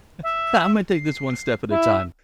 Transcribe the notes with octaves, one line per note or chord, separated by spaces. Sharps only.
E5
C7
E4 E5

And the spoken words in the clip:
I'm gonna take this one step at a time.